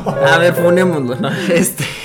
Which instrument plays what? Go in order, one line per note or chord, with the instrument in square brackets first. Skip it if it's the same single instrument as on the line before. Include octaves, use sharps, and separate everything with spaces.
[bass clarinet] C3
[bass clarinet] C#3 [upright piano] C#5
[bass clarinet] C3
[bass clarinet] A#2 [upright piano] C5
[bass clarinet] C3
A#2
G3